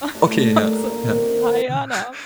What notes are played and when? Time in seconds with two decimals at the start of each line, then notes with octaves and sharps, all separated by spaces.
0.15 A2 A3 D4 G4
0.59 A#2 G3 A#3 D#4
1.03 C3 D#3 A#3 F4
1.47 A2